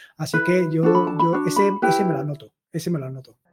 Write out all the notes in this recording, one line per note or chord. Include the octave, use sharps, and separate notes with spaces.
E4 B4
D4 F#4 A4
B5
A5
B5
D4 F#4
B5
E4 G4 B4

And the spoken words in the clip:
Así que yo, yo ese, ese me lo anoto, ese me lo anoto.